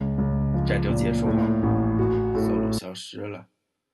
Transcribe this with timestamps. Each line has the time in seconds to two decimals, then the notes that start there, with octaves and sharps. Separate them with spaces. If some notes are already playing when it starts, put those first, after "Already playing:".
Already playing: C#2
0.18 C#2
0.54 F3
0.89 A#2
1.26 A2
1.63 A1
1.99 F#4
2.35 A2